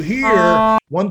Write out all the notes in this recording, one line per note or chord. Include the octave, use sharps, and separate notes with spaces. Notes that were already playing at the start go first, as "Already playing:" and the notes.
A3